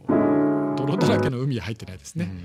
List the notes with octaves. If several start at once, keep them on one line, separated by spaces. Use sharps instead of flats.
F#2 D3 G#3 C#4 E4
G#2 F#3 B3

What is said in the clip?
泥だらけの海は入ってないですね。